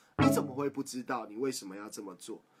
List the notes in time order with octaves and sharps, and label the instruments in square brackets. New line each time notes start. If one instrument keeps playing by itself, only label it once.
[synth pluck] G#2 D3 C#4 E5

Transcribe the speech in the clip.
你怎么会不知道？你为什么要这么做？